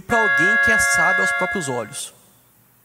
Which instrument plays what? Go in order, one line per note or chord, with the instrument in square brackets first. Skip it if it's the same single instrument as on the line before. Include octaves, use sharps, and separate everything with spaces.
[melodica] C#5 F5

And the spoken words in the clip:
para alguém que é sábio aos próprios olhos.